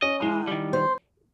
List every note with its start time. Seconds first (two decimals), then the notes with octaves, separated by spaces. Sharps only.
0.02 C#4 D#5
0.22 G#3 E4
0.47 D#3 G3
0.73 C5